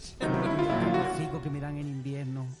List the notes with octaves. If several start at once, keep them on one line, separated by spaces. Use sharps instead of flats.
C#2 C3 D#3 F#3 D#4
E4
E4
F4
A#1 A#2 F#3 E4
F4
F#4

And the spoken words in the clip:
Y los calorcicos que me dan en invierno.